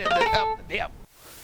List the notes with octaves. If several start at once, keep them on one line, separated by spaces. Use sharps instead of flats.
D#5
F5
C5
A#4
A4